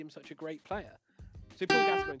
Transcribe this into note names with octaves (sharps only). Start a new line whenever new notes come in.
G4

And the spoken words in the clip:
him such a great player. So Paul Gascoigne,